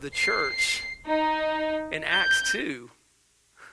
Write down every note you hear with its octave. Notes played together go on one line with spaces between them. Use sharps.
C7
D#4
G6